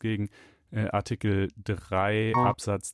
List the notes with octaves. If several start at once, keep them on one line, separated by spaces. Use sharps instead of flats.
B2 A#5 C#6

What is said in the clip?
gegen äh, Artikel 3 Absatz